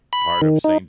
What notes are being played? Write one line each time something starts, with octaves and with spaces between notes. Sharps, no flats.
B5
D#3
D#4